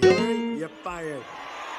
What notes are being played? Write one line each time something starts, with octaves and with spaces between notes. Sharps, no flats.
F#4
C5
A#3